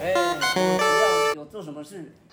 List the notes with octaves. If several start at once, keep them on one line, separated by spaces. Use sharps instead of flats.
F4
F#5 C6 F#6
F#3
A4 D5